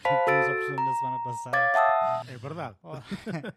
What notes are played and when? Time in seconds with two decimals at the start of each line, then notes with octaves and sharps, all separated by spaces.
0.05 C5 F5 A5 B5 B6
0.27 F#4 A4 E6 A6 D7
0.78 A#5
1.53 C#5 F5 D6 G#6 A6
1.74 E5 F#5 A5 D#6 E6